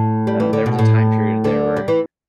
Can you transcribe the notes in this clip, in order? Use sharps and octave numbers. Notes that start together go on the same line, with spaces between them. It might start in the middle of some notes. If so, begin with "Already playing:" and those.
Already playing: A2
G3
E3
D3
B2
A2
D2 D3
G3
E3